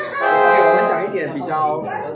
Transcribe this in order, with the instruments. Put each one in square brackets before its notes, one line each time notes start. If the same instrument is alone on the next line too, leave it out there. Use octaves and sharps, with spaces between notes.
[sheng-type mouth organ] F4 G#4 C5 E5 G5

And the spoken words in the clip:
OK，我们讲一点比较